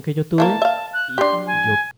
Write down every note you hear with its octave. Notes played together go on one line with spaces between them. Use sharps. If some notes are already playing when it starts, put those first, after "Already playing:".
E3 A#3 A#4 A5
E5 F5
F#6
D4 G4 C6
G#5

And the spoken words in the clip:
que yo tuve y yo